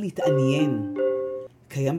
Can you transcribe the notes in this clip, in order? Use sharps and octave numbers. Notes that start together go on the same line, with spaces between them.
G4 C5
D4
G4 C5